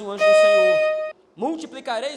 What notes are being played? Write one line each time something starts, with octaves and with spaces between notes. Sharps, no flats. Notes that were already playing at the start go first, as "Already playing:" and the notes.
D#5